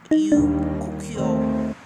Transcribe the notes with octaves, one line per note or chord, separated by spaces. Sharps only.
D#4
D#2 D#3 G3 A#3 D4
D#2 D#3 A3 C4